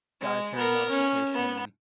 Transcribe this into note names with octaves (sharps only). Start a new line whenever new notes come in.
G#3
B3 A#4
C#4
B3